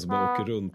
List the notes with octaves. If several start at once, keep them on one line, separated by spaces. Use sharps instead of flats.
B3